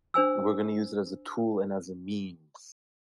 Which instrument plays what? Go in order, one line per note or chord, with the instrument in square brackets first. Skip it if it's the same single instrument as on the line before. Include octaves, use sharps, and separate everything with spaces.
[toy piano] D4 C5 G#5 E6